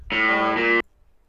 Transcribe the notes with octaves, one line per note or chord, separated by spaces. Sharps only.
A2
A#2